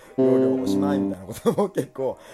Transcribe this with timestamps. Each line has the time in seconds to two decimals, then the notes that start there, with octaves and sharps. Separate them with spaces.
0.18 C3
0.66 G2